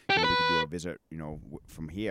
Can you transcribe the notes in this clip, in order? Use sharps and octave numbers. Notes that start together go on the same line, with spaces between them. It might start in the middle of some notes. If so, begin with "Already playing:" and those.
G4
A4
B4